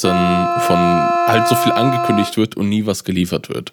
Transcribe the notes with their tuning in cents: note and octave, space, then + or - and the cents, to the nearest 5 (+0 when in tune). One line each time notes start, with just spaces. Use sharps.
F4 -15 E6 +0